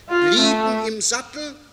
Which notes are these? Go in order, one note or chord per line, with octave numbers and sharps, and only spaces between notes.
F4
A3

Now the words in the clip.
blieben im Sattel